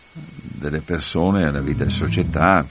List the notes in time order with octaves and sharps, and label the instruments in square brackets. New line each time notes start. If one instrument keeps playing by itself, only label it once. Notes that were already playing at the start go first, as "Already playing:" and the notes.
[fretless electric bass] C#3
A#1 A2 C3
F2 B2 G3 G#3
G#2 E3
B1 E2
E2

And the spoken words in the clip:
delle persone, alla vita della società,